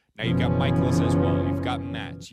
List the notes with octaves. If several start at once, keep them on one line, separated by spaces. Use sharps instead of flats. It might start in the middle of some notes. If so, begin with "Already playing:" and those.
F#1 B2 E3 F3 C#4